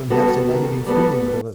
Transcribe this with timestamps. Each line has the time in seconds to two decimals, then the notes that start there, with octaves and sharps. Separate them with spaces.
0.10 G3 B3 F#4 A4
0.48 D#3
0.86 G3 B3 F#4 A4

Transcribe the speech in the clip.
im Herbst der gleiche wie im Frühling oder